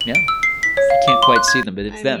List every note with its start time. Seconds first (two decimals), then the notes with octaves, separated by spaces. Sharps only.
0.01 F#7
0.15 D7
0.28 E6
0.43 C7
0.63 B6
0.77 C#5
0.90 F5
1.08 D6
1.23 C6
1.36 F#6
1.48 G#6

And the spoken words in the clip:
Yeah. You can't quite see them, but it's I them.